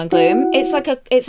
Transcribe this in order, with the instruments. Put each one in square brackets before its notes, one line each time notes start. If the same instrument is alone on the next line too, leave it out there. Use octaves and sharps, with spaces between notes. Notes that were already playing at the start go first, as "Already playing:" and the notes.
[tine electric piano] E4 F#4 F#5